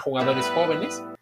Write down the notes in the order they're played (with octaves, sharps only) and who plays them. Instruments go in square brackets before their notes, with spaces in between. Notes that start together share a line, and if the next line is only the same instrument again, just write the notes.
[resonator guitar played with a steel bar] A2 G3 B3 E4 [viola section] B4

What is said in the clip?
jugadores jóvenes,